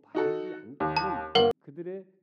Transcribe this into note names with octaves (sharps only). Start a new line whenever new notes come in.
D#4 F#4 A4
D#2
A5
G1 A#3 A#4 F#5 G7